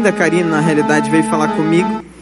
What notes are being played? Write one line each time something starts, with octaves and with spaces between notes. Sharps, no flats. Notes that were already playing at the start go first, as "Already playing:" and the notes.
Already playing: G#3
A3
G#3
A3
G#3
A3